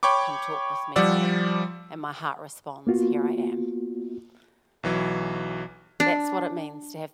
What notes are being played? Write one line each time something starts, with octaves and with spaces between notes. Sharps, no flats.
C#5 G5 B5 C#6 D6
F3 G3 D5 F#5 E6
A#3 B3 F4 F#4
B1 E3 F#3
D4